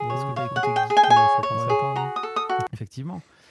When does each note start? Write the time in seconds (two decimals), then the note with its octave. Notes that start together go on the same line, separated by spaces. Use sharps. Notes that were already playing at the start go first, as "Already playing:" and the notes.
Already playing: G#4
0.10 C#5
0.36 C#5 F5
0.56 F#5
0.63 G#4
0.76 G5
0.90 G#4
0.97 G#5
1.03 G5
1.10 G#5
1.16 C#5
1.43 C#5
1.70 G#4
1.96 F#4 A#5
2.16 D#6
2.23 A4
2.36 D#6
2.49 F#4